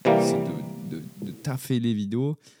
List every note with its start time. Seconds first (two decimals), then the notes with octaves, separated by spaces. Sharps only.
0.05 C3 E3 G3 A#3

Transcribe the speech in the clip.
c'est de, de, taffer les vidéos,